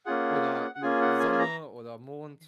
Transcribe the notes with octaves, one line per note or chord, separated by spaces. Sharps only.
A#3 C#4 F4 G#4 F#5
F#5
A#3 C#4 F4 G#4 G#5
F#5
G#5
G#5
A#5